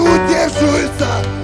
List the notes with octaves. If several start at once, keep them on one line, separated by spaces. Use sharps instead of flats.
F#3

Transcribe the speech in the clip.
удерживаются